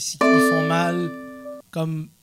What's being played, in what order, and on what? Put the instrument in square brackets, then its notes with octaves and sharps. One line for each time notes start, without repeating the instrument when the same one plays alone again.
[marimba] C4 A4 E5 [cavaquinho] D5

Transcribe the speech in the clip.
ils font mal. Comme.